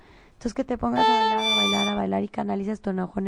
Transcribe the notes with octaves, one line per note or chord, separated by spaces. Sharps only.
A4
D6